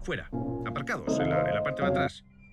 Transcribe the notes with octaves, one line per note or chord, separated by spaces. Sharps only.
A#2 F3 A#3 C#4
C3 D#3 A3 C4 D#5
F5
C5 D#5
F2 C#3 F#3 C#5 F5